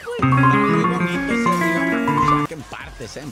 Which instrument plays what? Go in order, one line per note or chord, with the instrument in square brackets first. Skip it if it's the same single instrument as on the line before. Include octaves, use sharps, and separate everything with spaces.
[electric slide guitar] C3 [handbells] D#6
[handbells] C#6
[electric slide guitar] C#4
[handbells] C6
[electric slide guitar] G#3
[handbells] D6
[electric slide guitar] E3 [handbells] D#6
[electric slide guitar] F3 [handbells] C#6
[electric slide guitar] F3
C#4
A#3
[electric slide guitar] F3 [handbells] C6
[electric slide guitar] E4
C#4
A#3
[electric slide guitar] D3 [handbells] B5
[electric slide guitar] D3 [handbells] C6
[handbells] D6